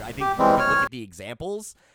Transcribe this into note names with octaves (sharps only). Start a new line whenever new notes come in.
G4
E3 G3 G#3 C4
C#5 F6